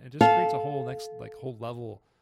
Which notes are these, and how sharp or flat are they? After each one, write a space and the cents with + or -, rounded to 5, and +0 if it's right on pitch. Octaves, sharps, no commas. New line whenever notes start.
A4 -20 F5 +0